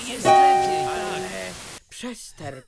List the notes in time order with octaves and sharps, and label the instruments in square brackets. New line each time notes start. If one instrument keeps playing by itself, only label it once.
[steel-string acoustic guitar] F#4 D#5 G5